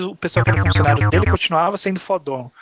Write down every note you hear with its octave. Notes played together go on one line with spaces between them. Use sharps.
A#2
A2
G2
F#2
G2
A2
G#2
F#2
F2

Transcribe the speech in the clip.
o pessoal que era funcionário dele continuava sendo fodão.